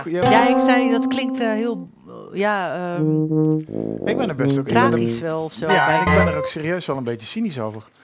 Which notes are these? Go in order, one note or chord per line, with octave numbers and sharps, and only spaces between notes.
B3 C4
D#3
D#3
A1
F#1
C#3
A#2
F#5 A#5 C6 F#6 A#6
F2 A4 D#5 C6 B6
C5